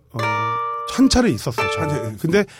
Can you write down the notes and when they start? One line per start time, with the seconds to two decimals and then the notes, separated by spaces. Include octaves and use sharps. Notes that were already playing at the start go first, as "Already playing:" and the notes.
0.19 A#4 D5
1.58 A4 D5 A5